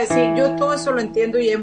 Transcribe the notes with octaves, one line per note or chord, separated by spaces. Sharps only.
E3